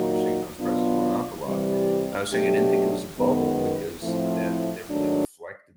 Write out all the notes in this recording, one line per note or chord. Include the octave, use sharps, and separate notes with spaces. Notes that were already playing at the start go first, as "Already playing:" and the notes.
Already playing: A#2 F#3 A#3 D#4 F#4
B2 F#3 B3 D4 F4
C3 E3 G3
B2 F#3 A3 D4 G4
F#2 D#3 G#3 B3
A2 F3 A3 C4 E4
G#2 D#3 F#3 A3 D4